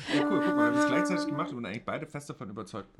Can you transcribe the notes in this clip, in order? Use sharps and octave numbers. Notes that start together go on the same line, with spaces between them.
D4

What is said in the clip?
cool, guck mal, wir haben es gleichzeitig gemacht und eigentlich beide fest davon überzeugt.